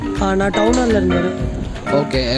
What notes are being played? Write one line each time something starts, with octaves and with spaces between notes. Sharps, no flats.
D4 G4
E4 G#4 C#5 D#5 E5 A#5
C4
A3 F#4 A#4 C#5 D#5 E5
G3 A3 C#4 G4